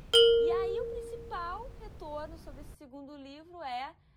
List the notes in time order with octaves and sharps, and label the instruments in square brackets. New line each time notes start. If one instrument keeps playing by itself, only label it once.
[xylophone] A#4 F#7